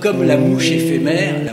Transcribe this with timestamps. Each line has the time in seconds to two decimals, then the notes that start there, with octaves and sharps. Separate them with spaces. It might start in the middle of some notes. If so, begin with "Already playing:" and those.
0.13 C3
0.59 E3
1.04 D3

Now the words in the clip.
comme la mouche éphémère. La